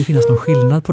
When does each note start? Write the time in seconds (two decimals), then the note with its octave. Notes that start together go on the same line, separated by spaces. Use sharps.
0.14 A#4
0.46 B4